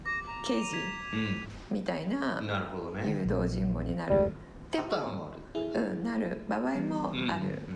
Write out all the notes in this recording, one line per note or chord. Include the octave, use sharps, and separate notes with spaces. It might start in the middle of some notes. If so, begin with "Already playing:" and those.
D6 A#6
A#5
D#7 F7
G#6 B6 F7
A#1
F1 D2 G3 G#3
E4 G#4
E3 G3 B3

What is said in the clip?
刑事みたいな誘導尋問になる。でもうん、なる。場合もある。